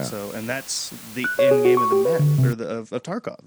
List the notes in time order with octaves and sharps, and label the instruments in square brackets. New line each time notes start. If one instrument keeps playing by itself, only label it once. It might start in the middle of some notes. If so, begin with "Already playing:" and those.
[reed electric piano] F#6
C#5
G#4
F#4
C#6
G4
B4
D3
C3